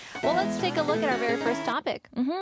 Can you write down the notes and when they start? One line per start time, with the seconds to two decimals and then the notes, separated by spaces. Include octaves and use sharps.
0.15 F#5
0.23 E2 E5
0.41 G#3
0.59 B2
0.76 E2 G#4
0.88 G#4
0.93 A3 A4
1.11 C#4 F#4
1.28 C#4 G#4
1.41 D#4
1.46 D#3 E4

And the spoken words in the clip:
Well, let's take a look at our very first topic.